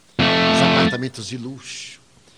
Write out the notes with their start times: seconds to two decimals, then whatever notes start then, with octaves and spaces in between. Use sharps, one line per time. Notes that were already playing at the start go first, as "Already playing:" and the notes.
0.19 F2 A3